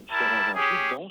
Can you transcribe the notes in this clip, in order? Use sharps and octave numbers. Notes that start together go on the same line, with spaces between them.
G3 E4 A#4 A5
C#4 G4 G#4